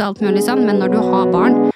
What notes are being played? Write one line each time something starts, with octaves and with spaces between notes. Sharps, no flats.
D3 G#3 B3 G#4
G#4
B2 F#3 B3 B4
D3 G#3 B3